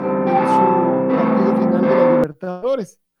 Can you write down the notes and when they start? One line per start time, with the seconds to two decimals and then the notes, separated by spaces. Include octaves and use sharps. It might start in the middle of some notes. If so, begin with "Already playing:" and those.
Already playing: E2 D3 G3 C4
0.27 G5
0.35 C3 E3 G3 C4 A5
1.09 G2 E3 A3 C4 B4
1.83 B2 B3 D4 C5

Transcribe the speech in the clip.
en su partido final de la Libertadores,